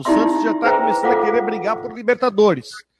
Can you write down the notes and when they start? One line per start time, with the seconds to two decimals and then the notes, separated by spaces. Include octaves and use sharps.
0.05 D#4 E4 G4 D5 E5 C6
0.64 G#4 B4 C5 E5 G5 A#5
1.03 F4 A4 C5 F5 F#5 D6